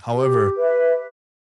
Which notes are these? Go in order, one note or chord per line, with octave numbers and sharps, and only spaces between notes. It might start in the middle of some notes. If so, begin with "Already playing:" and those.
G4
B4 E5